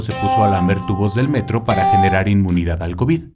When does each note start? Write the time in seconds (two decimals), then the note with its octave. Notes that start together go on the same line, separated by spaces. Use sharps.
0.10 C4
1.70 G4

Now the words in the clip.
se puso a lamer tubos del metro para generar inmunidad al COVID.